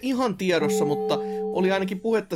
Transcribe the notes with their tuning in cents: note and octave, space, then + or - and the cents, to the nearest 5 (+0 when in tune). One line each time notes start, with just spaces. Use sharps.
G3 -5 A4 -40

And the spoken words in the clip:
ihan tiedossa, mutta oli ainakin puhetta